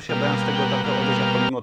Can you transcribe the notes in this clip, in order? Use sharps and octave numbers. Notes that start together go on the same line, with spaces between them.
B2 G3 A#3 F5
F#5
G5
F#5
B2 G3 A#3 F5
F#5
F5